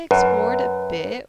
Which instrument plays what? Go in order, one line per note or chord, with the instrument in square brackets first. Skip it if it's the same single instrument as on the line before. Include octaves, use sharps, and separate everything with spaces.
[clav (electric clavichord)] F#2 [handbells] B4